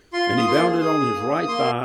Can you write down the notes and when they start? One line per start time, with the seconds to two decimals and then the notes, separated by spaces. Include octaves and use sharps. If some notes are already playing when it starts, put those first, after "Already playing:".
0.13 F4 C6
0.30 F4
0.38 D#6
0.47 A#3 C6
0.64 G#4
0.81 G#4 D#6
0.98 G#4
1.14 A#3
1.31 A#3
1.48 A#3 C6